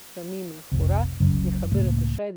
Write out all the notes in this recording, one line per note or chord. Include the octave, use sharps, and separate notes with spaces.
F1 C2
F#1 C#2 F#2 C#3
C#2 A2 A3 A#3